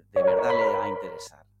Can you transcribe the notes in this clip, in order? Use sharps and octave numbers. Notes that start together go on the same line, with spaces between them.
C#5
A#4
C#5
B5
A#4